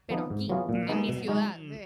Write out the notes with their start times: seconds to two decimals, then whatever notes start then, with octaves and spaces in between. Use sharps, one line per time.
0.10 F3 B3 D#4
0.30 G#2
0.49 F#3 B3 F4 G#4
0.69 A#2
0.89 G#3 B3 D#4
1.09 B2
1.28 G#3 D#4 F#4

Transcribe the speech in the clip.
pero aquí, en mi mm. ciudad.